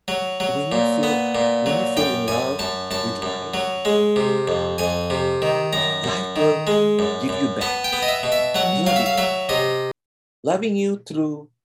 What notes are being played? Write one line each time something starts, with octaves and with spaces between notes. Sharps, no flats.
F#3
F#3
A#2
B3
A#2
F#3
F#2 G5
F#2 G#5
F#2 A5
F#2 A5
F#2
F#3
G#3
C3
F2
F2 G#5
C3
D#3
F#2 A#5
F#2
D#3
G#3
F#2
F#2
B3 A5
G5
B3
D#5
E5
B2
E5
F#3 F#5
F#3 F5
E5
F5
F#3 E5
C3 D#5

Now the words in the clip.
when you feel when you feel in love with life, life will give you back, mm-hmm. loving you, loving you through